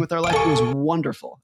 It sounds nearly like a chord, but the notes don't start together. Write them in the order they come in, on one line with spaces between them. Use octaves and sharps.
D6 F5 G#5 A4 C#6